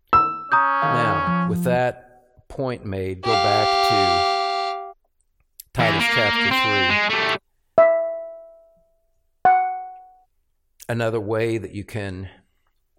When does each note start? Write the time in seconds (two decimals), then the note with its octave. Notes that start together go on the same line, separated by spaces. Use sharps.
0.13 E6
0.52 C#4 A#5 D#6 G6
0.82 D3 D#3 F5
1.27 F3
3.24 G4 F5
5.80 E2
6.00 A#3
6.51 C4
6.90 G#3
7.10 G3 A3
7.78 E5
9.45 F#5